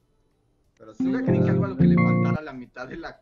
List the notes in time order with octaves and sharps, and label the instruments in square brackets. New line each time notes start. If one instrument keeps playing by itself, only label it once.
[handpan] C4
[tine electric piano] G#2 C3 F3
[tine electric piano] F2 [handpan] D3 F3 A#3
[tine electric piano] A#2 C#6 C7